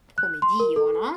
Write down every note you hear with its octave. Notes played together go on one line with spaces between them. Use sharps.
F#6
C6
A#4
A4